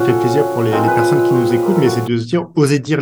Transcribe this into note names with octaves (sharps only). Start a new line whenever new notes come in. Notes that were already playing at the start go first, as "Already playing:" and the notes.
Already playing: F3 C#4 F#4
A4
F3 G#3 C4 F4 A#4
B4
C5 C#5
B4
A#4
A4
F#4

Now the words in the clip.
fait plaisir pour les, personnes qui nous écoutent, mais c'est de se dire, oser dire